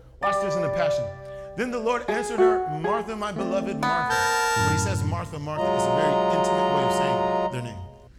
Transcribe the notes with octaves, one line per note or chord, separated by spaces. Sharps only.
G3 D5
G#4
F#4
G#4
A3 C4 D5
B3
A#4 C5 A5 G6
F#2 A2
F#3 G#3 F4 D#5 A#5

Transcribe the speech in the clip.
Watch this in the Passion. Then the Lord answered her, Martha, my beloved Martha. When he says Martha, Martha, it's a very intimate way of saying their name.